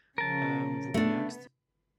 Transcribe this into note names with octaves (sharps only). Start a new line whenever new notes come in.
C#3 F3 C#4 A#4 A5
A3 B3 D4